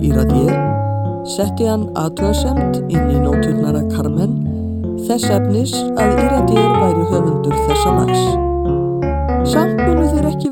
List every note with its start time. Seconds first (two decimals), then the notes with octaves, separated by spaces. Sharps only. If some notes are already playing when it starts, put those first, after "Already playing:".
Already playing: D2
0.11 A3
0.29 D3 F3 B3
0.48 C#4
0.66 G#2
1.05 F3
1.43 F#2
1.81 F3
2.19 D2 D4
2.38 C#4
2.57 C#3 F#3 B3
2.94 D2 B3
3.14 B3
3.33 C#3 F3 A3
3.52 A3
3.70 F2
4.08 D3
4.14 F#3
4.46 F2
4.84 F3
5.22 G#2 B3
5.61 F3
5.73 B3
5.98 C#2 B3
6.18 C#4
6.37 B2 F#3 F4
6.56 G#4
6.74 F#2 A4
7.12 C#3 F#3
7.51 C#2 A4
7.70 G#4
7.88 B2 F#3 F#4
8.08 F#4
8.26 C#2 F4
8.65 C#3 F3
9.02 D2 C#4
9.29 B3
9.40 C#3 F3
9.53 A3
9.78 D2 B3
9.97 D4
10.17 D3 F#3 C#4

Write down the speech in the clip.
Iradier, setti hann aðtúasemt inn í nóturnara Carmen þess efnis að Iradier væri höfundur þessa lags. Samt munu þeir ekki